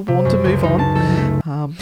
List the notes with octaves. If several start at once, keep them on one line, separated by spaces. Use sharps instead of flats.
C3
F#2
C#2
D#4
A5
A4
A3